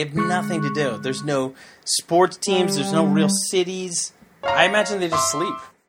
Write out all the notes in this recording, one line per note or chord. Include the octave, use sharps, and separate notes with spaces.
D3 G#3 C#6 F#6
G3
C#5 F5 A#5
E5 C6 D6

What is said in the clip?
have nothing to do. There's no sports teams, there's no real cities. I imagine they just sleep.